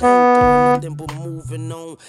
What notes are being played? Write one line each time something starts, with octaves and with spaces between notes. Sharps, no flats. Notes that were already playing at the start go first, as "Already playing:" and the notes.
B3